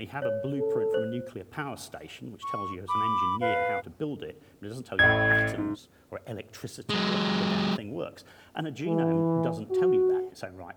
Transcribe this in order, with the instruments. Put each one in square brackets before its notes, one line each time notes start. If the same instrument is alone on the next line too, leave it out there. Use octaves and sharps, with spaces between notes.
[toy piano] C#5
[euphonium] A4
[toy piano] C5
[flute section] C#6
B5 D6
B4 F5
[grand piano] A1 A2 [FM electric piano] G#6
[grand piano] G#2
[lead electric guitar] F#3 G#3
[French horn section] E3
F#4